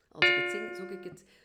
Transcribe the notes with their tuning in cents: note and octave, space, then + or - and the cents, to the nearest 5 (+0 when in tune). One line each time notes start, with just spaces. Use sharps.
F4 +30 D5 -30